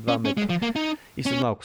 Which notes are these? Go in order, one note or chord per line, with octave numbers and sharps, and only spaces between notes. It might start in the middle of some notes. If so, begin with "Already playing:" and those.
C#4
C#4
G#3
F3
A#3
D#4
C#4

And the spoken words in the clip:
2 метра. И след малко